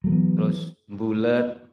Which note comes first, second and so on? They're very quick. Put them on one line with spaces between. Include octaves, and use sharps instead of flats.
F#3 A3 E3 B3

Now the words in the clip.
Terus bulet